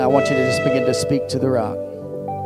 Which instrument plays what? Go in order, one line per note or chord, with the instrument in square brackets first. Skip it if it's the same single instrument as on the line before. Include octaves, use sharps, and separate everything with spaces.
[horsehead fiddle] E5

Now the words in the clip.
I want you to just begin to speak to the rock.